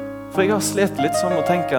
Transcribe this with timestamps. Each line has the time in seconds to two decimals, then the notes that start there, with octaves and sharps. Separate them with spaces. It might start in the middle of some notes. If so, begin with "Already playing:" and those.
Already playing: G#2 C#4 C#5
0.34 G#2 D#3
0.99 F5
1.14 D#5
1.31 C#5
1.47 F5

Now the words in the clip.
For jeg har slitt litt sånn med å tenke